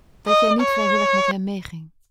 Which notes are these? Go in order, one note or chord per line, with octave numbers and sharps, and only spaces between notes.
D#5
C#5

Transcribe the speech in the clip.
Dat jij niet vrijwillig met hem meeging.